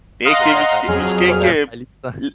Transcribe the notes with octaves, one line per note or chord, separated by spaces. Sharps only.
D#5 F5 F#5 A#5 C6
F2 F#3 G#4 F6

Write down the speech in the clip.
det er ikke det, vi skal, vi skal ikke,